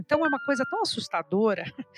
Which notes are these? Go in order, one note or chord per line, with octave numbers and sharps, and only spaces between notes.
D5
G6
F6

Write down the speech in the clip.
Então é uma coisa tão assustadora.